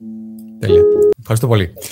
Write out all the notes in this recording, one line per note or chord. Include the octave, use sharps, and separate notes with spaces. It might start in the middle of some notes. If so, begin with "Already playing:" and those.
Already playing: A2
G#4
G#4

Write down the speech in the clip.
Τέλεια. Ευχαριστώ πολύ.